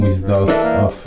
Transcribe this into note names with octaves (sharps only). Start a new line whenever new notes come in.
C5
G2
E3 D4 A4 A#4 D#5 E5
A#3